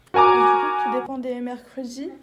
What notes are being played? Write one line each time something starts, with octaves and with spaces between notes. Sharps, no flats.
F#4 A#4 G#5 A#5 D6